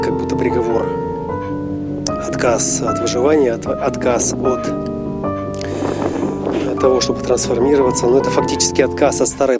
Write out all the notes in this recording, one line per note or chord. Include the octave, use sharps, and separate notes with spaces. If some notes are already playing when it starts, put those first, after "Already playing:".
Already playing: F2 C3 D#3 G3 A4 A#4 A5 A#5
F2
C3 D#3 G3
E2 A4 A5
C#3 F#3 A#4 A#5
E2
C#3 F#3
G2 B4 B5
D3 F#3
G2
D3 F#3
C#2 D#5 D#6
C3 E3
C#2
C3 E3
G2 E5 E6
D#3 F#3
G2
D#3 F#3
C#2 D#5 D#6
B2 G3
C#2
B2 G3
D#2 D#5 D#6
D3 G3
D#2
D3 G3
G2 D5 D6
D3 G3
G2
D3 G3
F#2
D3 G3
F#2
D3 G3
D6
C#2 C#5 C#6
B2 G3
C#2
B2 G3
E2 A#4 A#5
C3 D#3 G3 B4 B5
E2
C3 D#3 G3 B4 B5
F2 A4 A5
D3 F3
F2
D3 F3
C2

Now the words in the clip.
как будто приговор. Отказ от выживания, от, отказ от того, чтобы трансформироваться. Но это фактически отказ от старой